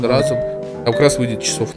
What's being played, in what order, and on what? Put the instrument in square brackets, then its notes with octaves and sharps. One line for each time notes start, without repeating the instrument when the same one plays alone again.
[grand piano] D3 [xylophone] D#5
[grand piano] G3
B3
D#2
[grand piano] G3 [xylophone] D5
[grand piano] C4
F4
D#3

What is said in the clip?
будет. Сразу. Там как раз выйдет часов